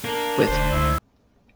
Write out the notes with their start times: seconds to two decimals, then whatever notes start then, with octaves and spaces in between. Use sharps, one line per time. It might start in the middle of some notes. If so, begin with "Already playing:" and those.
0.04 A#3 D4 A#4
0.48 E1 D2 C5
0.72 C#2 E4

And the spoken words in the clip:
with.